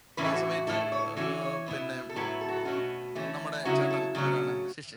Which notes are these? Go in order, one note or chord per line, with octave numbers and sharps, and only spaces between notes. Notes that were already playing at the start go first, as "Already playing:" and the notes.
A2 E3 C#4 E4 B4
A4
F#4
F#4
A2 A3 E4 A4
C#5
E3 C#4 E4 F#4
C#5
B2 B3 E4
A4
A2 F#3 B3 E4 B4
A4
F#4
A4
B2 A3 C#4 F#4
E3 A3 C#4
C#3 F#3 C#4 E4 F#4
A4
C#3 F#3 A3 C#4